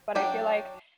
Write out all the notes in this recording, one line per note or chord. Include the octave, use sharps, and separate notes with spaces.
F#3 D4 D5 G5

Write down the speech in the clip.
But I feel like